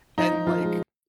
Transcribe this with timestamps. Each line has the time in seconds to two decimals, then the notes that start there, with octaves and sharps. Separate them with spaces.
0.18 F3 D#4
0.32 F3
0.47 F3 F4
0.62 G#3